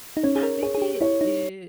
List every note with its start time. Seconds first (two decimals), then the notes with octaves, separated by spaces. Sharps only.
0.17 D#4
0.23 C#4 C#5
0.36 G#4
0.43 A#4
0.63 G#4 C#5
0.75 G#4
0.82 G4
1.01 E4 C#5
1.21 D#4